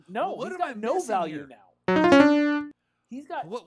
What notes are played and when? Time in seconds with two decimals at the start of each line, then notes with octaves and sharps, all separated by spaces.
1.88 F#3
1.96 D#4
2.04 F4
2.12 C#4
2.20 D4